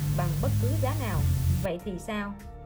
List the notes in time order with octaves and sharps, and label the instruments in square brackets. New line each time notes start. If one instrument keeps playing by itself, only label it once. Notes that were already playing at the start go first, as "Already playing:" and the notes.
Already playing: [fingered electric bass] A1 G#2 D3
A#1 G#2
F1 E2 C3 E3
F3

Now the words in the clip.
bằng bất cứ giá nào. Vậy thì sao?